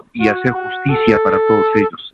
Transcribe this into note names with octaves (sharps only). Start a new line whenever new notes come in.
F#4
F#4
A4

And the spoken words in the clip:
y hacer justicia para todos ellos.